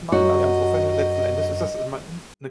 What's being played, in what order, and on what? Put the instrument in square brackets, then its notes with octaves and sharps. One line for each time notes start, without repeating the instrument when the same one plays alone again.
[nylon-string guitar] F#2 F#4 [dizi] D#5